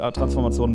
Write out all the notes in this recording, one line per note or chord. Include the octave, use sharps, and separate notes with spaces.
C#2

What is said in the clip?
Transformation